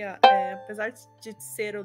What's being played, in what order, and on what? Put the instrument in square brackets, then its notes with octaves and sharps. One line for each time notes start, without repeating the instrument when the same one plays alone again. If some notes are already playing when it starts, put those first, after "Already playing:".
[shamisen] C5 G5